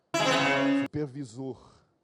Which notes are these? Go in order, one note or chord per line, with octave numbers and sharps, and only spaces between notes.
E4
G#3
C4
B3
C#3